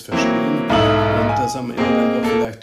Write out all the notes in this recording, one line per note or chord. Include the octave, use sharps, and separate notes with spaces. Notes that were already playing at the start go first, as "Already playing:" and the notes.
E3 F#3 A#3 C4
B1 G#2 E4 A4 D#6 F#7
G#5
A#3 C4 G#4 D#5
A#3 A4